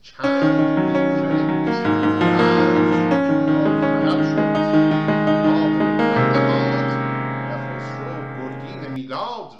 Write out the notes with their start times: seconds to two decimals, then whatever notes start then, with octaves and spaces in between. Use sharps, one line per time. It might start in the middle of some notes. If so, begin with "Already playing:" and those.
0.24 C#4
0.42 D#3
0.59 D#3
0.77 F#3
0.95 C#4
1.13 D#3
1.31 D#3
1.49 F#3
1.67 A#3
1.85 G#2
2.03 G#2
2.21 F3
2.39 A#3
2.57 G#2
2.75 G#2
2.92 F3
3.11 C#4
3.29 D#3
3.47 D#3
3.65 G#3
3.82 C#4
4.01 D#3
4.19 D#3
4.37 G#3
4.55 D#4
4.73 D#3
4.91 D#3
5.08 G#3
5.27 D#4
5.44 D#3
5.62 D#3
5.80 G#3
5.99 A#3
6.16 C3
6.35 C#4